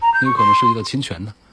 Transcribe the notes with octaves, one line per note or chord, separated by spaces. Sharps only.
A#5
G6
C#6
C6